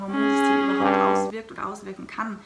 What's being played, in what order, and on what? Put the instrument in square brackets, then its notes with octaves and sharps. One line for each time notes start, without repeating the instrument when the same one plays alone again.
[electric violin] C#4 G#4
[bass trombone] G2